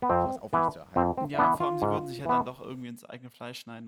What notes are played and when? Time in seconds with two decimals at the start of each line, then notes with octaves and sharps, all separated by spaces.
0.02 B3
0.10 F2 C4
0.53 E3 B3
0.96 F2 C4
1.18 C4
1.34 E4
1.38 E3 B3 D4
1.60 F4
1.82 G#2
2.25 E3 B3